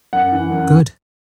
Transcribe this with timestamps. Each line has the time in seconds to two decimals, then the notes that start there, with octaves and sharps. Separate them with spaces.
0.13 F#2 F#5
0.32 E3
0.50 F#2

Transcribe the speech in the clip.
Good.